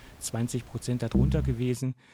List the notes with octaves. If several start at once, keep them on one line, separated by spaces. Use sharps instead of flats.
C2